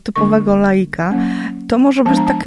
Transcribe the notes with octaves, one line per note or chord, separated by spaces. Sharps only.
D3 G3 A#3 D4 C#6
F#3 A#3 C#4
F3 G#3 B3 D4 A5
A#5
A5